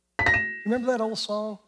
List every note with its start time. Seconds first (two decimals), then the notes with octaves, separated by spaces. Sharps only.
0.19 B6
0.26 A#6
0.34 E7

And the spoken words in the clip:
Do you remember that old song?